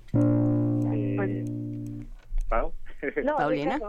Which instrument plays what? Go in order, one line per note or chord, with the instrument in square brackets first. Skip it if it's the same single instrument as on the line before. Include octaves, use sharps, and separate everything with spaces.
[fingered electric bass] A#2 C#4 D4